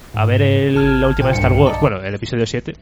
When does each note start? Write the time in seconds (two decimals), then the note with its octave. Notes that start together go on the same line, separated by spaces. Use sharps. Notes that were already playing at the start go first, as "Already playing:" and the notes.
0.14 G#2
0.75 G#1 A5 F6 G#6
1.19 A#2 C5 G5 G#5
1.33 B1 G2 G5 C#7
1.66 D5 D#5 A5 A#5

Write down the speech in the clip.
a ver el- la última de Star Wars, bueno, el episodio 7.